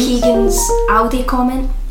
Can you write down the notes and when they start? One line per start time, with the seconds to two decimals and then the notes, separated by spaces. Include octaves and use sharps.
0.22 E5
0.34 G4
0.46 F4
0.57 A#5
0.69 A#4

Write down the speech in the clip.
Keegan's Aldi comment?